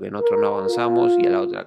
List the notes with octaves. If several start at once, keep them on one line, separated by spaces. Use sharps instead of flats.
A#4
F4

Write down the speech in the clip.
que en otro no avanzamos, y a la otra